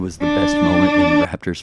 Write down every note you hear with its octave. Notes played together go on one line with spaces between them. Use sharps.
D4